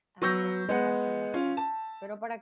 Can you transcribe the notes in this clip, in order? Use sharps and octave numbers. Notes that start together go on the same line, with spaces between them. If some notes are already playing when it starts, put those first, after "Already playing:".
F#3 B3 C#6 E6 G6 A#6
G#3 B3 F#5
C#4 F4
A5